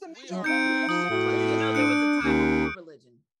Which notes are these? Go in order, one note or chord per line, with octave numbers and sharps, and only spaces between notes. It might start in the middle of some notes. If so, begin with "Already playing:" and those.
F#3
C4 D#4 G6 C#7 D7
F3 D#6
A2 F#4
D4 F#6 C#7 D7
D#2 C#4